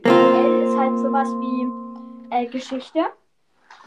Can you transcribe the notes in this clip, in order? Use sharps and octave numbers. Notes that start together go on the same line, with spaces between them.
A#3 C4 F4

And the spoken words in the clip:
GL ist halt sowas wie äh, Geschichte.